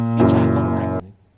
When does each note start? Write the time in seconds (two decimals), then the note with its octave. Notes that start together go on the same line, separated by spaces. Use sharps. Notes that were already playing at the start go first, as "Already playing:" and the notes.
Already playing: A#2
0.19 F#1 F#2 E3